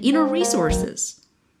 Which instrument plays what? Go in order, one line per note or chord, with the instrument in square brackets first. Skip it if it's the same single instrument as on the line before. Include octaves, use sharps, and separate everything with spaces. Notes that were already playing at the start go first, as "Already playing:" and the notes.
Already playing: [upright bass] G#3
[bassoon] C4
A#3
[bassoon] D#3 [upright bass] F#3